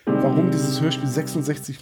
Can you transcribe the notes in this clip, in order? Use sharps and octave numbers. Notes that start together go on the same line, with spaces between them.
G2 C3 D#3 G#3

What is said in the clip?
warum dieses Hörspiel 66